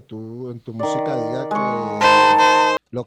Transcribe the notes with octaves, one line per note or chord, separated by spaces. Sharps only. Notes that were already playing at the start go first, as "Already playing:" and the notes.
D#3 D5
G#3 C#6
D#3 C5 A5 B5
C5